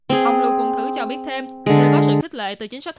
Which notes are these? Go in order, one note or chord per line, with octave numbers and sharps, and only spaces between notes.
C4 G#4
D3 G#3